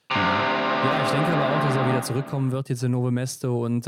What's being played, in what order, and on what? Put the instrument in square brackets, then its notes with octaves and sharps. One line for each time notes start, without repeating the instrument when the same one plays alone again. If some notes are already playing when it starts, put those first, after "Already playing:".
[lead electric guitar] D2 C3